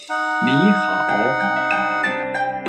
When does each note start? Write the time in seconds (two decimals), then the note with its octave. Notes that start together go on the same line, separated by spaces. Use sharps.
0.09 D#4 F#5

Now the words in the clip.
你好，